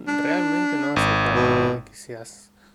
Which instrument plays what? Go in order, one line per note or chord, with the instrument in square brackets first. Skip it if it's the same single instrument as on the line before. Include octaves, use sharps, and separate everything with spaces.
[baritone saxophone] D4
[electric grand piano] G#1
[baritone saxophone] B2